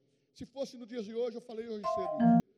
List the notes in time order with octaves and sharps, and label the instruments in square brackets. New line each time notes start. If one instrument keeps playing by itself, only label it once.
[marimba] E5 F5 C6
D#5 G5
[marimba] E3 F3 [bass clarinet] A#3